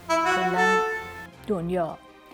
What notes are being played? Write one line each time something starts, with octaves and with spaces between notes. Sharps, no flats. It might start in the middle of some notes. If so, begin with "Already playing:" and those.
E4
F#4
A4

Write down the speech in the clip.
کلا دنیا